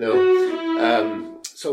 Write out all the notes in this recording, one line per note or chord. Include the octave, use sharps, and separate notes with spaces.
F#4
E4